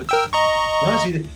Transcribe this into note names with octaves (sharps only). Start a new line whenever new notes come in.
A#4 G5 E6
D#5 A#5 C#6